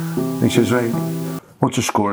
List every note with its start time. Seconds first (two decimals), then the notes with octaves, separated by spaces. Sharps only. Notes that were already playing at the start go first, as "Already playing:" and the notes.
Already playing: E3
0.17 C3
0.55 C3
0.93 E3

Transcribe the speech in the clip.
And he says, right, what's the score?